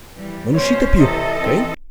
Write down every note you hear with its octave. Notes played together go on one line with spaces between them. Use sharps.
E3 G3
B2 C#4 C5 C#5
C3 E3 A4 D#5
C4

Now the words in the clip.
Non uscite più, ok?